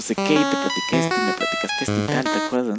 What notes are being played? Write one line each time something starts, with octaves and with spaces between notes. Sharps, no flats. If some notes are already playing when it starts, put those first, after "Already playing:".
G3
C#4
B5
E3
F#4
E5
G#5
G#2
D3
D#4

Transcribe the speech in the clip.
sé qué, y te platiqué esto y me platicaste esto y tal, ¿te acuerdas?